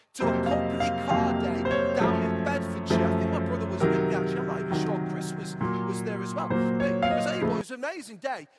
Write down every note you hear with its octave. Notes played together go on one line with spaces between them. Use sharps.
F2 C3 F#3 A#3 C5
F5
D#5
F5
F2 C3 F#3 A#3 F5
C5
C#5
F#2 F3 A3
F#2 F3 A3
C3 D#3 F#3 A#4
C3 D#3 F#3
A#2 F#3 A#3
A#2 F#3 A#3 C5
C#5
F5
D#5
C#3 F3 A3